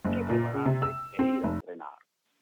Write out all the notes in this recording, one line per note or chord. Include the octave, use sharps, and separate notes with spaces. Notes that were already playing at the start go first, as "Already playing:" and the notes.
F#1
A#2
C#3
C3
E6
C4
F1